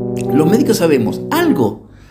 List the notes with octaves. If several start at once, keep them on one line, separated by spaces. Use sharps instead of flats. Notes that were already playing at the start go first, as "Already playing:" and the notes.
Already playing: B2 G3
G4
B2 F#3
G#4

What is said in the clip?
Los médicos sabemos algo